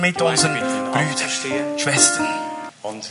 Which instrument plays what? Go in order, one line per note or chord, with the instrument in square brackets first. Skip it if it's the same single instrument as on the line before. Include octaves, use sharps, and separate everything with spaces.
[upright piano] G4
F4
C4
D4
F4
D#4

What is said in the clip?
mit unseren Brüdern, Schwestern. Und